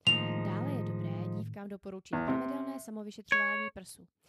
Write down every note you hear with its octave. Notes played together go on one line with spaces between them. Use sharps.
A2 D#3 F3 G#3 A#3 D#4 F7
E2
C3
C#5